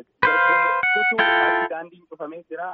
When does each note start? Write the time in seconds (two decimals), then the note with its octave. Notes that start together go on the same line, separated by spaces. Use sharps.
0.23 B4 C5 F5
0.83 F#5
1.19 E4 F4 A4 G5